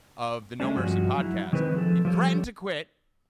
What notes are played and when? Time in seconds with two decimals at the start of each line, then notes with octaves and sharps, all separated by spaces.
0.60 G#3 A3 C#4 D4
0.76 G2 F3 G#3 F#4
1.18 F#3 E4
1.53 D#3 G#3 C4 B4
1.74 F3 A4
2.05 F3 G3 A4 C#5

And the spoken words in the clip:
of the No Mercy podcast. He threatened to quit,